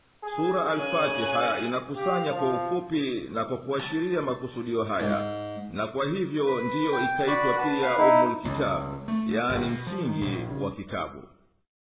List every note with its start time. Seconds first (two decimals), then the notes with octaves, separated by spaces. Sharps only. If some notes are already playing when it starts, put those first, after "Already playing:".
0.23 G#4
0.77 C#3 G#5 F#6
1.96 G4 F5
2.31 F3
3.80 A5
5.00 G#2
6.46 B4
6.92 G5
7.27 F#4 D5 F#5 B5
7.59 B4 A5
7.82 B4 F5 F#5
7.98 D#4 E4
8.45 C#2
9.08 A3
9.49 G1
9.61 B2
9.87 F3
10.05 D#3
10.21 A#1
10.48 C#3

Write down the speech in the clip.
Sura alfatiha inakusanya kwa ufupi na kwa kuashiria makusudio haya na kwa hivyo ndiyo ikaitwa pia umulkitab yaani msingi wa kitabu.